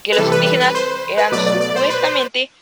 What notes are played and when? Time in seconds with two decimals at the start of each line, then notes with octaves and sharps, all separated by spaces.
0.12 B4
0.17 C3 E3 G3 A4
0.32 B4
0.46 B4
0.60 B4
0.75 C5
1.17 B4
1.32 B2 F#3 A3 D5
1.46 D5
1.61 D5
1.75 C5
1.89 B4
2.04 C5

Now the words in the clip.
que los indígenas eran supuestamente